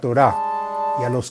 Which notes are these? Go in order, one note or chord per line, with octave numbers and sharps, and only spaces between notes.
G3 G#3 D4 A5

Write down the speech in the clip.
Torá, y a los